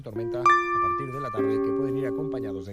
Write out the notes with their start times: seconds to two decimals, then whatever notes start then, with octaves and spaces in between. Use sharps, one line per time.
0.16 F4
0.46 D6 A6
1.37 C#4 G4